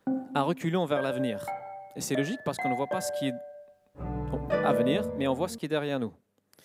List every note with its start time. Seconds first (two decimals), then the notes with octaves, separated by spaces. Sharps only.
0.07 C4
0.96 D5
1.48 G5
2.15 D#5
2.59 F#5
2.91 D5
3.97 B1 D3
4.50 D#3 A3 B4 D5 D#5
4.93 F2 A#3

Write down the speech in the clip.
à reculons vers l'avenir. Et c'est logique parce qu'on ne voit pas ce qui est à venir, mais on voit ce qui est derrière nous.